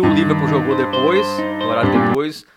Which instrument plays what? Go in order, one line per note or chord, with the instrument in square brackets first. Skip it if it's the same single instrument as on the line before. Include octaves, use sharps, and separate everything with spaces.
[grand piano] G2 [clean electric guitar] D#4
[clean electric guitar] D#3
D#4
C5
C5
C5
D#4
C5
[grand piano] G2 [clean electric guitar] G3
[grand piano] A#2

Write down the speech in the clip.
o Liverpool jogou depois, no horário depois.